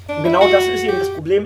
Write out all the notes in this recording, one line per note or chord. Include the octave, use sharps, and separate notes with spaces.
D4
E4
F#4
G4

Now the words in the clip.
und genau das ist eben das Problem.